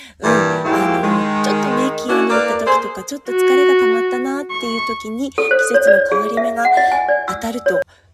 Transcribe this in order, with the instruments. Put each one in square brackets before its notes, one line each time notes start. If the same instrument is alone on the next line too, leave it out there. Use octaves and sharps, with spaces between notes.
[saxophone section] G2 A#2 E3
G#2 F#3 G#3 A#3 E4 G4
D#3 G#3
C#4 D4 E4 F#4
A#3 A#4 B4 D5
A#3 G#4 A4 C5
[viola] F#4
C#6
[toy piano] A4
C5
C#5
D5
G#4
E5
F#5
D#5
G#5
D5
E6
C#5